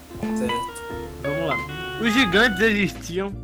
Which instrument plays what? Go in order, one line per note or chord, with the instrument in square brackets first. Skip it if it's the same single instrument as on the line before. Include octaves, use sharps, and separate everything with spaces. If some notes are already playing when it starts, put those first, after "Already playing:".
[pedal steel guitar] A3
B5
A#4
C#5
C6
F#4
G#4
F#5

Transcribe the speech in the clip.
certo. Vamos lá. Os gigantes existiam.